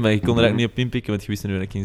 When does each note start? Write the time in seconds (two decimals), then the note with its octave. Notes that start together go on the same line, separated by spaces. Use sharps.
0.23 F2
0.30 F#2
0.36 E2
0.43 G#2